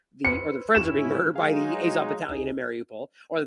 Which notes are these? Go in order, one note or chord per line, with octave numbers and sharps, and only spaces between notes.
B4 C5 C#7
G#2 C#4 E4 G4 C#6 E7
F#3 G#3 D#4 G#4 F5 G#5
C#2 D#4 G#4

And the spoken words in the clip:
the, or their friends are being murdered by the Azov battalion in Mariupol, or that